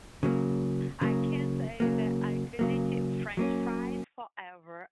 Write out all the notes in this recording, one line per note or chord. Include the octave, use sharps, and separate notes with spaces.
C#3 F#3 A#3
C#3 F#3 A#3
C#3 F#3 A#3
C#3 F#3 A#3
F#3 A#3 C#4